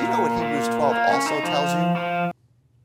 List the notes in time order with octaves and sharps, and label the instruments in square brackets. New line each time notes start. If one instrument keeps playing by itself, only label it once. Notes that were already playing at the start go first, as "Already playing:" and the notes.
Already playing: [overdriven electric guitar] A#2
A#2
A#3
C#4
D#4
F3
F3